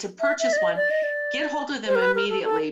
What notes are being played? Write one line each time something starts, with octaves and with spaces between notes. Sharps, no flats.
E5
E5
D5
D#5
D5
D#5
D5
C5
A#4
B4
A#4
A4
A4